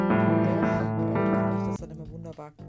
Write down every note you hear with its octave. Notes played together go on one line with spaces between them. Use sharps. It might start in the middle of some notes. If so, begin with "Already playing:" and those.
Already playing: F3 G3
A2
E3
E3
A2
A2
E3
E3 G3 A3
A2
A2